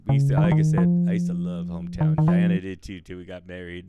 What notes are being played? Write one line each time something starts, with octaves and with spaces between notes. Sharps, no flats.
C#3
D#3
F3
D#3
F3
D#3
D#3
F3